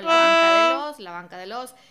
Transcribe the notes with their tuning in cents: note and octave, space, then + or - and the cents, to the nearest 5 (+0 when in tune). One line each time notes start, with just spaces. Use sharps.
E4 +5